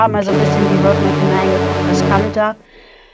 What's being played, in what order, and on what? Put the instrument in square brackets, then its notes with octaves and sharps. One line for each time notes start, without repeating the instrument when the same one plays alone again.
[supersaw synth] F#2 D3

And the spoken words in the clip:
auch da mal so ein bisschen die Roadmap hineingeguckt, was kommt da.